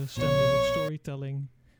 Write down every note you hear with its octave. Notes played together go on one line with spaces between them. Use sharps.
A#1 B2 C#5